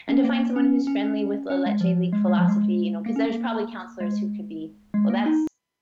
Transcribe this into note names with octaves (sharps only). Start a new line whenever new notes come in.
C#4
A#3
C#4
C#4
C#4
C#4
G#3
F3
G#3
G#3
F3
G#3
A#3
C#4
A#3
G#3
G#3
A#3
D#4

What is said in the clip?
And to find someone who's friendly with the Leche League philosophy, you know, because there's probably counselors who could be, well, that's